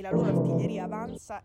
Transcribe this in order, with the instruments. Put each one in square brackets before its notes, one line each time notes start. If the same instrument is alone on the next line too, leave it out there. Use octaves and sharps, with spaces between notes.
[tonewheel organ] E3 [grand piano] F3 A3 D4 G4 A#4
[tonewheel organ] D3
C3 E3